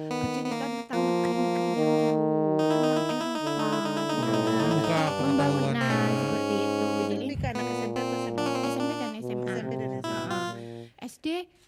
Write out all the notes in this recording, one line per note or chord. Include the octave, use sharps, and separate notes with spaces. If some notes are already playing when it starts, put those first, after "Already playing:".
Already playing: D#3
B3
B3
A#3
F3 A#3
F3
D#3
D#4
E4
D#4
E4
D#4
E4
D#4
D3 E4
D#4
E4
D3 D#4
E4
D#4
A2 E4
D#4
E4
D#4
E4
D#4
C#4
G2 D4
C4
G#2 C#4
A#2 B3
C4
D4
C#4
C4
C#4
D4
B2
C3
B2 E4
F4
A#2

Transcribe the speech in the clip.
bercerita tentang negeri-negeri yang jauh, tentang Eropa, tentang Oh, eh, membangun pengetahuannya. nah, seperti itu. Itu Jadi lebih ke anak SMP atau SMA? SMP dan SMA. SMP dan SMA. Heeh. Oke. SD